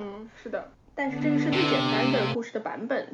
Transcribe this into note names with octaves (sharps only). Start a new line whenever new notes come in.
D3 B3 D4
C3
A3 A#3 F5